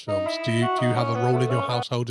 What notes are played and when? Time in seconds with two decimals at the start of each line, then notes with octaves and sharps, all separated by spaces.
0.08 D#4
0.27 E4
0.62 F#4
0.79 D#4
0.97 C#4
1.15 B3
1.33 A3
1.50 C#4
1.67 B3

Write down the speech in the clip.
films? Do you do you have a rule in your household?